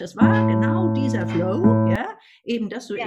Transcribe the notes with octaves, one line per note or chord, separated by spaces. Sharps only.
A2
A2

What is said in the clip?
Das war genau dieser Flow, ja, eben, dass du Ja.